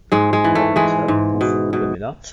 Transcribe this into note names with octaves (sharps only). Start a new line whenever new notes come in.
G#2 G#3
G#3
E3
A3
E3 G#3
G#2
B2
B2